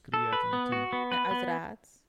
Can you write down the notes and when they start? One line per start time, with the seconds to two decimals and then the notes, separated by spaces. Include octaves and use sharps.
0.14 A4
0.33 B4
0.53 B3
0.72 F#4
0.93 B3
1.12 B4
1.31 B3